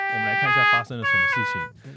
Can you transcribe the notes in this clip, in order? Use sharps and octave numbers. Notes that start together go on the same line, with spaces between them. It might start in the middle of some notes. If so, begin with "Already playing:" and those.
Already playing: G4
G#4
C#5
B4